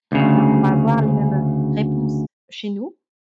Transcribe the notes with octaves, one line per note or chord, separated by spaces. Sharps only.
D2 C#3